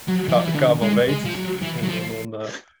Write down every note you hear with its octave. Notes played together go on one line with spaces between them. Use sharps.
F#3
E3
F3
E3
D3
G#3
G#3
F3
F#3
E3
F#3
F3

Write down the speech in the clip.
kā, kā man veicas, un, un, un uh,